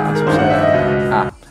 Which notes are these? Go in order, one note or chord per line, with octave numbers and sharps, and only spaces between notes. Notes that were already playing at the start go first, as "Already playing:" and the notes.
Already playing: G#1 G#2 D#3 G#4
A#4
A1 G2 D#3 C5
F#5
E5
D#5
C#2 B2 D#5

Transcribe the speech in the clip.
a suceder. Ah,